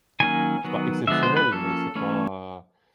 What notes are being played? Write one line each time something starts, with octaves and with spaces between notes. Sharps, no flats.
D#3 F#3 A#3 C#4 G#5
D#3 F#3 B3
D3 F3 G#3 B3 E5
C5
B4
F3 A#3 C#4 A4
E3 A3 C#4